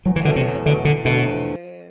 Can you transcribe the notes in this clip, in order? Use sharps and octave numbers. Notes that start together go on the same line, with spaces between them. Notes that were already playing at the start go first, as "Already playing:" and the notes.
E2 F#3
E3
B2 D3 A3
C3
E2
B2 D3 A3
E2 D3
B2 D3 A3
E2